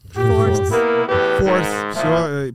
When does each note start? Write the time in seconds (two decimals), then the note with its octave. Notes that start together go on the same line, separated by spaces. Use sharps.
0.17 G4
0.71 A#3 B3 E4 A#4
1.08 E2 A2 G4 B4
1.45 G#2 D#3
1.95 A#2 F3 E5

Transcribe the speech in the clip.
Force. Force. Все,